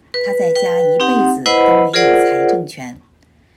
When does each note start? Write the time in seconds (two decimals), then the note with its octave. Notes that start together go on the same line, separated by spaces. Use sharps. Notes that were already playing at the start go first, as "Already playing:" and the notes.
0.14 B4
0.56 B4 G5
1.00 C4 D#4 G4 F#5
1.46 E4 B4 C5 D#5 F#5 B5
1.93 F4 G#4 A#4 C5 D5 F#5